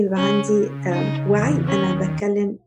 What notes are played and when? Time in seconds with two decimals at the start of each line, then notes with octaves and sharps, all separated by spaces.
0.17 C#3 C#4
0.92 D#4
1.29 E2 E3
1.67 D#2 D#3 C#4